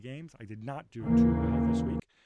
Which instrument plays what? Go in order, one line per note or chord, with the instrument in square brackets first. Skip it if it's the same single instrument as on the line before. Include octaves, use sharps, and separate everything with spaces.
[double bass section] D#2 C#3 E3 A#3